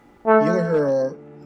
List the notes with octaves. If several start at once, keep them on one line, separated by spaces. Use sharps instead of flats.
A3